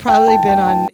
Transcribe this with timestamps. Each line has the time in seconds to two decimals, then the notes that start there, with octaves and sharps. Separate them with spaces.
0.08 G5
0.28 A5
0.48 G5
0.67 A5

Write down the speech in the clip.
probably been on